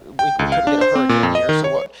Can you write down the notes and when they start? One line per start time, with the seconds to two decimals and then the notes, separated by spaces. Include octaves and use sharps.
0.19 G5
0.39 C#2
0.52 F5
0.67 D4
0.81 C5
0.95 C4
1.09 A#2
1.23 F2
1.35 D#5
1.49 D#3
1.64 C#5